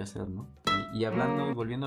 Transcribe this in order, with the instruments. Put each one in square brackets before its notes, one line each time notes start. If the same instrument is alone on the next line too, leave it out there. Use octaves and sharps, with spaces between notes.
[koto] E5
[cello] F#3 A#3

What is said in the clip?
hacer, ¿no? Y, hablando y volviendo